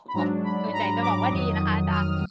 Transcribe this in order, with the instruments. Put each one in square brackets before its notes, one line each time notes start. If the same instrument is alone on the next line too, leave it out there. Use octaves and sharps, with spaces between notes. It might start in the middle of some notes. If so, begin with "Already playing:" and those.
[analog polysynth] B5
G#2 F#3 D4 A#5
B5
A#5
D6
F2 D#3 F#3 D#6
F6